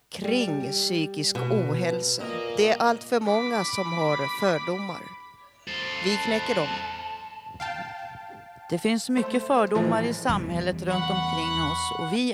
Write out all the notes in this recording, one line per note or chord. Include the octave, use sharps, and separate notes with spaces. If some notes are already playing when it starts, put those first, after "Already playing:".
G3
B2
A#2 A#3 D#5
B5 D6
A4 C5
A5
F5 G5 A5
A3 C5
A2 E3 F3 G#3
E2 C#3 G3
F#5 B5 C#6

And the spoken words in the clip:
kring psykisk ohälsa. Det är allt för många som har fördomar. Vi knäcker dem. Det finns mycket fördomar i samhället runt omkring oss och vi